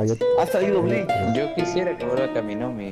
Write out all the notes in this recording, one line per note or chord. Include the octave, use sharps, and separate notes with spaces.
B4
C5
E3
G3
F5
E4
F3
D#2
D#4